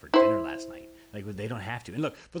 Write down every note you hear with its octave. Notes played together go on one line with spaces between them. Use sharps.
E4 C5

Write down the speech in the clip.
for dinner last night, like they don't have to. And look, for